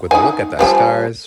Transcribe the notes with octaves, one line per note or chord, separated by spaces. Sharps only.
D#4 G#5
F3 G3 G#5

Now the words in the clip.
with a look at the stars